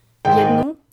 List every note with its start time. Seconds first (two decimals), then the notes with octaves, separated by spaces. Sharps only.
0.25 G#2 D#3 G#3 G5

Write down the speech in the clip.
Jednu,